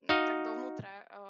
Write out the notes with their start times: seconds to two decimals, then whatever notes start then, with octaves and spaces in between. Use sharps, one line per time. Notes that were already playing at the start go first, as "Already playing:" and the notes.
0.09 D#4 F#4 D#5 F5